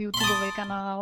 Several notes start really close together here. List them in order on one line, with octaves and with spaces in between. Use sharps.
C6 B5 A5 D#6 D6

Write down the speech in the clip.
YouTubeový kanál,